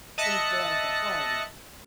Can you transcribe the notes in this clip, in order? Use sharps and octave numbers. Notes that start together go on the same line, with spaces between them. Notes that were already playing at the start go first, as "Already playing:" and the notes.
D#5 E5 A5 F#6 A#6 C#7